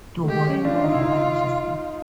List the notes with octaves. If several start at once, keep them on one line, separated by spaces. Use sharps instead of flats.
A3
G#3 G4
C#4
D4 F4
D#4
E4
D#4